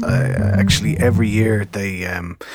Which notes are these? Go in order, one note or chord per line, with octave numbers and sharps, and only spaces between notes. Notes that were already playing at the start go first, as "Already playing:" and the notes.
Already playing: A#3
F2 C3
G2 G#3
G3
F2 C#3 F3
D#3
G2 F3
F3
G#2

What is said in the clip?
Uh, actually, every year they, um,